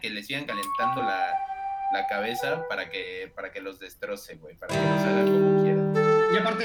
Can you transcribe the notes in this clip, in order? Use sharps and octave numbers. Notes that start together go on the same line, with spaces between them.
C#6
G5
G5
B4
D#3 G3 E4
A4